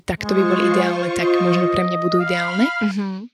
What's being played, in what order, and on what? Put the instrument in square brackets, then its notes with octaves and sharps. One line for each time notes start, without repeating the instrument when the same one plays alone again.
[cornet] G#3 [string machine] F4 C5 C#6
[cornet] D#5
[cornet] F5 [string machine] B5 F6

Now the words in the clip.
takto by boli ideálne, tak možno pre mňa budú ideálne. Mm-hmm.